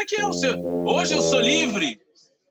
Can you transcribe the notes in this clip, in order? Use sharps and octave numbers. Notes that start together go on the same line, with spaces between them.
F2
F2
E2